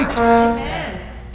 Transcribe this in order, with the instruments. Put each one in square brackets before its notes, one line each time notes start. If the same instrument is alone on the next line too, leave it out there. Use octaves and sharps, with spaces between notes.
[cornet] A#3